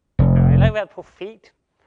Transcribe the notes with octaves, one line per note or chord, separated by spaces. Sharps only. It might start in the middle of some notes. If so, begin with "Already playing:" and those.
F1